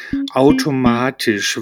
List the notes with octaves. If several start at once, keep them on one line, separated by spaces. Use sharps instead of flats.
C#4
C4
A#3